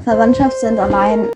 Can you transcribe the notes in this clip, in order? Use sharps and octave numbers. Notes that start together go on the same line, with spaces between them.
C5
C5
A#4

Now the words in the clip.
Verwandtschaft sind allein